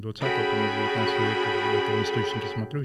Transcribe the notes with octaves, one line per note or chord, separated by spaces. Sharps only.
C#4 F#4 G#4 A4 G5 B5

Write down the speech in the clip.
20-го, конец 19 века, когда там источники смотрю,